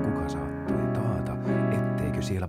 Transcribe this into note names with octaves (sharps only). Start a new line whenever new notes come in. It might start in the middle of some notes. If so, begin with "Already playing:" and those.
Already playing: E2 C#3 G#3 C#4 G#4
B2 G3 C#4 E4
B2 G3 C#4 E4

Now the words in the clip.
kuka saattoi taata, etteikö siellä